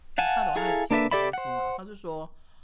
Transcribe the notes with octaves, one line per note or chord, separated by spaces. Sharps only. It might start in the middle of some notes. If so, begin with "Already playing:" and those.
F5 F#5 G#5 A5
E4 G#4 A4 F5 A#5
A#3 D4 A4 B4 E5
G4 A4 D5 E5 B5
C5 F#5